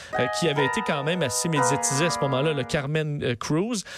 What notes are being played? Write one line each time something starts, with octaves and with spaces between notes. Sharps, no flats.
D#5 F#5 G#5
A#4 B4 A5 A#5
A#3 G#4 A#4 B4
D5